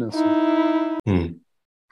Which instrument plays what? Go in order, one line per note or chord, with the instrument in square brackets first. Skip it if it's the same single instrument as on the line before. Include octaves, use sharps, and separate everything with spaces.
[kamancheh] D#4 E4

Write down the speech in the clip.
ist. Hm.